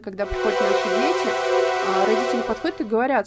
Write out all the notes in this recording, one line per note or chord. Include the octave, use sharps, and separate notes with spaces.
F#4 G4 B4 C5 E5 F#5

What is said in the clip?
когда приходят наши дети, э, родители подходят и говорят,